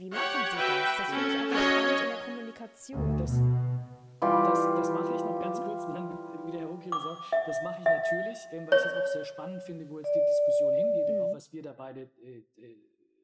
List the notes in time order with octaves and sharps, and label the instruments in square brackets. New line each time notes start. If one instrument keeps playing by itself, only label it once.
[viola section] G4 C#5 F#5
F#4 B4 E5 G5
C#4 A4
F#3 C#4 C#5 D#5
[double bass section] D2
B2
[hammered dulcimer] E3 G3 F4 G4
[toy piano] D6
E5
E5
C#5
[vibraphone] D5